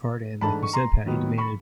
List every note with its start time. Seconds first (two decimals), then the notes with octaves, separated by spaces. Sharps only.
0.41 G#2 E3 A3 D4 A5 B5
0.63 C#6
0.73 A#5 C6
1.05 D#2 D#3 F#3 B3
1.38 B5 C#6